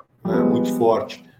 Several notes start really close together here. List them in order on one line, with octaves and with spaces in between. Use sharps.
G3 F3 B3 G#3